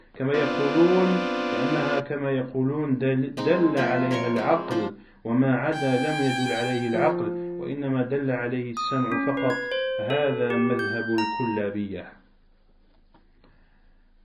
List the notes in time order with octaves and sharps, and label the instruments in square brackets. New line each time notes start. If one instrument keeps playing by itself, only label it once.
[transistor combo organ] B3 C4 D4 F4
[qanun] G#3 C4 D#4
F3 A#3 F4 E5
A#4 C#5 C6 C#6
G#3 C4
F3 D4 C5
[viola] G5 G#5
[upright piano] F3
[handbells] D#6
C#4
B4
G#6
C5
A4
G4
G6
A#5